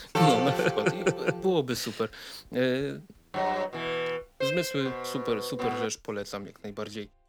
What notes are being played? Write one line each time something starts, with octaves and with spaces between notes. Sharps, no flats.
F3 G4 A4
G2 F#3 D#5
B2 E3
C5
B2
B2 B3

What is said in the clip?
No, na przykład. I byłoby super. E, zmysły, super, super rzecz, polecam jak najbardziej